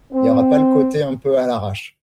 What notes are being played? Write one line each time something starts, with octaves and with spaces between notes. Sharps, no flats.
C4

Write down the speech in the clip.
il n'y aura pas le côté un peu à l'arrache.